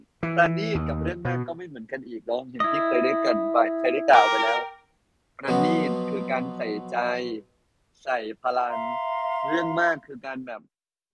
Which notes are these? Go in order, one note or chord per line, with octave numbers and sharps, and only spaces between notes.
E3
D#2
B2
E4 D#5
A#4 G5 D6
B2 F3 F#3 B3
E5 F5 A#5 C6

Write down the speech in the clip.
ประณีตกับเรื่องมากก็ไม่เหมือนกันอีกเนาะอย่างที่เคยได้เกรินไปเคยได้กล่าวไปแล้วประณีตคือการใส่ใจใส่พลังเรื่องมากคือการแบบ